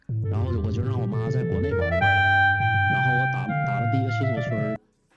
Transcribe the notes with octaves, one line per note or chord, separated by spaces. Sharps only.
A2
G2 A4
F2 G4
F4
E2 G4
F2
G2
A2 G4
A#2 G4
A#2 A4
C3
E3
F2
E2 A4
F2 A#4
D5
E5
G2 G5
A2 G5
G2
C3
D3 F5
C3
A2
F5
E5
A#2 D5
A#2 E5
C3